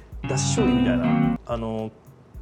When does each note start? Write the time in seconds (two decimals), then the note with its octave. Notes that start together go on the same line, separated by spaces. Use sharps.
0.24 G2 C#3
0.58 C2 B3 C4
1.04 D#3 F#3 A#3 C4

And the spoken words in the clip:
だし醤油みたいなあの